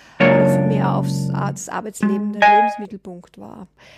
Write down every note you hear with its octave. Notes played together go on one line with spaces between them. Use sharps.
C#2 F#2 A#3 D4 C#5
G#3
D#5 G#5